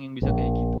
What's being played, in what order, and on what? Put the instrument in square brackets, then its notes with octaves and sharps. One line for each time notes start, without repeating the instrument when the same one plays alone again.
[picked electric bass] A#1